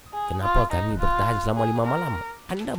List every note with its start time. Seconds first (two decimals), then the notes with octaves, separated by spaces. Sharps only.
0.13 G#4
0.41 F4
0.71 D#4
0.99 F4
1.56 G#4
1.85 A#4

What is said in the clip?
Kenapa kami bertahan selama lima malam? Anda